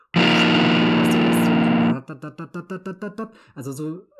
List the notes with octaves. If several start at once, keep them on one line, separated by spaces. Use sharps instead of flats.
F3 A#3 D#4 F4